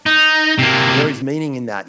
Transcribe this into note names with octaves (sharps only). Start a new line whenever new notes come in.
D#4
C3 A#3